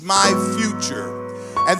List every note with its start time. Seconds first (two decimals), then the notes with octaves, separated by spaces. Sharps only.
0.16 E6
0.23 G#2 F#3 B3 C#6
1.57 C#6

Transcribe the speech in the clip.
my future and